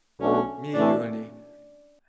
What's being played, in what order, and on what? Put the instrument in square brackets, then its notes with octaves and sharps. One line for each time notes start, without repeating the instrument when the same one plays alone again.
[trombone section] B1 B2 A3 D4 F#4 [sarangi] C#4
[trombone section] A2 E3 A3 [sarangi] D4